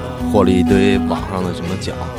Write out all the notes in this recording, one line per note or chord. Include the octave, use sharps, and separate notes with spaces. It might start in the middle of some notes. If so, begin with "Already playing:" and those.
B3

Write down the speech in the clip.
获了一堆网上的什么奖，